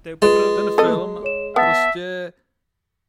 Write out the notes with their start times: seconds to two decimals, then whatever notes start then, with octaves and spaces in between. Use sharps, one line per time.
0.22 G#3 F4 B4 A6
0.78 A4 D#5
1.23 G#4 C#5 E7
1.56 B3 E5 F#5 A5 A6